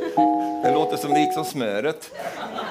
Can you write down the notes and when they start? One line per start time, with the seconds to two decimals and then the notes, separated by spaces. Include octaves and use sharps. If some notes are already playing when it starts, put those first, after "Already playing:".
Already playing: G#4 B4
0.17 D#4 F5 G#5
0.64 G#4 B4 F#5
1.12 F#4 F#5